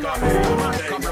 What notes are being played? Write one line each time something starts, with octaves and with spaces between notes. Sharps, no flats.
E2 D3 F#3 B3 B4
G4
A#4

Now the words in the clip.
que yo no tenga.